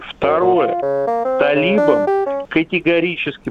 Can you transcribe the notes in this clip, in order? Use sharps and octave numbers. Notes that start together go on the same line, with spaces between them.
F#2
A#2
F4
C#3
A#3
C4
C#3
D4
G4
C#4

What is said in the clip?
Второе. Талибам категорически